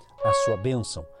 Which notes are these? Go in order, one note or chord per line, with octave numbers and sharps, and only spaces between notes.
C#5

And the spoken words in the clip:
a sua bênção.